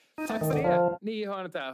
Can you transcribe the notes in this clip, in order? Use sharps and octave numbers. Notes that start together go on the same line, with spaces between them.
D#4
A3
D#3
D3
F3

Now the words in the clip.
Tack för det, ni i hörnet där.